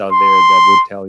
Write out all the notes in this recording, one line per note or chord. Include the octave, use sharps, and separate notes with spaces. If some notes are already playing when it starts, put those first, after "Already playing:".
C6